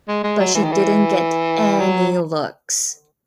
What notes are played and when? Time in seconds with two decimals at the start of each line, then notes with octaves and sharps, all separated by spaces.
0.08 G#3
0.24 G#3
0.39 F#3
0.55 E3
0.63 D#3
0.72 E3
1.80 F#3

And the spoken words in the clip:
but she didn't get any looks.